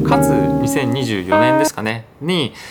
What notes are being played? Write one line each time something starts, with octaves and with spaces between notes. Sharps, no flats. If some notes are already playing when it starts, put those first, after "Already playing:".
Already playing: D2 C3 D#3 G3 A#3
C#4
D#4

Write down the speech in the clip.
かつ2024年ですかねに、